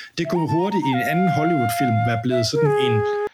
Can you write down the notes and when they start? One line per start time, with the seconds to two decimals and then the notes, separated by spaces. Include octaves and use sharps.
0.25 E5
0.36 A#5
0.48 A5
0.59 A#5
0.71 A#5
0.82 A#5
0.93 F5
2.31 E5
2.54 A#4
2.66 G#4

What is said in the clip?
det kunne hurtigt i en anden Hollywood-film være blevet sådan en